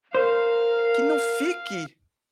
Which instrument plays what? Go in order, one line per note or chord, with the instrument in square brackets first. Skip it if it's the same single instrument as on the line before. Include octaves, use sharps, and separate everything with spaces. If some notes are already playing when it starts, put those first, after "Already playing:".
[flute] A#4 [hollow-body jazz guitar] C5 [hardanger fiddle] F5